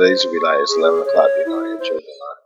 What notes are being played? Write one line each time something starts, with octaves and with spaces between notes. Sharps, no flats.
C5
C#6
G#4
C#5
E4
C5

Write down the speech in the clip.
They used to be like, it's eleven o'clock. You know, your children are.